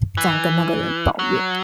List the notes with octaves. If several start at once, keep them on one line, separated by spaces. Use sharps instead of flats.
E3
F#3